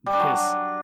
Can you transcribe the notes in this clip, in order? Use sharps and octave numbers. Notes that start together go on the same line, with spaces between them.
G3
D4
F#3